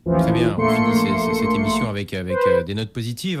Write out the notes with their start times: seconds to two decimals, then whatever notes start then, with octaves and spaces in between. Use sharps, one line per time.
0.05 A1 D#2 E3 F3
0.56 A#1 A3 A#3 C6 C#7
2.30 B4 C5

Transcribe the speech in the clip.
Très bien, on finit cette émission avec, avec euh, des notes positives.